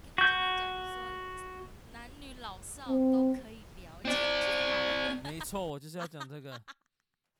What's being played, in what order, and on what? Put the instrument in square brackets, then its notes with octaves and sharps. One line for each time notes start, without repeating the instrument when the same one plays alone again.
[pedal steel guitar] F#4 G6
[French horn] C4
[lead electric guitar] C4 D5